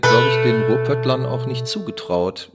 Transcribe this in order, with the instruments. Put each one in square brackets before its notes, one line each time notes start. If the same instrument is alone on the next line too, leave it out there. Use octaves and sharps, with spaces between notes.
[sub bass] B2 [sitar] A3 A4 [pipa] B4